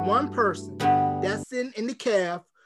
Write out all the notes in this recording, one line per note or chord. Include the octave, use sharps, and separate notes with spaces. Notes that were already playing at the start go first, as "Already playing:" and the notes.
Already playing: G2 E3 A3 F#4
G2 D3 G3 B3